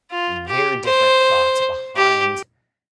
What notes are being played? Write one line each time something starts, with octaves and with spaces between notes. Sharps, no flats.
F4
G4
C5
G4